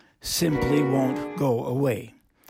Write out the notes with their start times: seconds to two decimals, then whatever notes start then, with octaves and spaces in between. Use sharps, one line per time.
0.48 A#3 C4 D4 F#4 A#4 B4
0.92 D3 D4 G#4